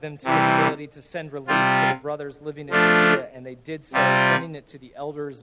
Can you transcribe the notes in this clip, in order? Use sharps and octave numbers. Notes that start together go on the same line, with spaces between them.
C3 E3 G3
C3 G3 C4 F4
F3 A3 D4 F4
C3 G3 C4 F4